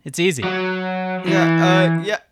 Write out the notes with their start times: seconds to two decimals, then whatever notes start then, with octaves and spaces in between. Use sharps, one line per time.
0.43 F#3
1.28 E3